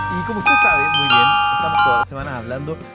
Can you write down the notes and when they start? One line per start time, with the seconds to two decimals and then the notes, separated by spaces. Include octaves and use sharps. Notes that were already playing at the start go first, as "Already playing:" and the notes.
Already playing: A#5 D6 G6
0.46 G#5 D#6 G6 D#7
0.62 D#7
0.94 G7
1.10 G#5 D6 F6 F7
1.75 G#5 C6 F6